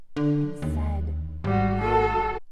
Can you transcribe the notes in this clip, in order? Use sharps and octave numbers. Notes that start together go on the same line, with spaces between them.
D3
D#2
G#1 G3 F#4
F#4 A4